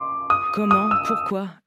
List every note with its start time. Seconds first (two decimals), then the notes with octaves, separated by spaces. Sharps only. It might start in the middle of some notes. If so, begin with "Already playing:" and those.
Already playing: C6 D6
0.30 D#6
0.71 D#6
0.91 E6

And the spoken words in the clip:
Comment? Pourquoi?